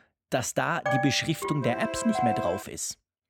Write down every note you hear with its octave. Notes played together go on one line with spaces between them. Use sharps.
D5 G5 D6
F4 G4
E4 C5
F#5